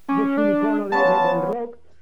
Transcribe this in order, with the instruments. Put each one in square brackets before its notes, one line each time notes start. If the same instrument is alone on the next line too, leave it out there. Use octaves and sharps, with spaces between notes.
[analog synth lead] C#4 [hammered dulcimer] D6
[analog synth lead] D4
[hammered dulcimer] B3 C#4 F4 [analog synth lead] A5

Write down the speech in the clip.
y es un icono de- de- del rock.